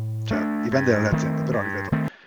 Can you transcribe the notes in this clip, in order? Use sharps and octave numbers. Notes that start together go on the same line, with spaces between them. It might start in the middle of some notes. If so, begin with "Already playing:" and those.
Already playing: A2
A3 D4
G2
D#3 A3 C4
G2
D#3 A3 C4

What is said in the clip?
cioè dipende dalle aziende, però ripeto,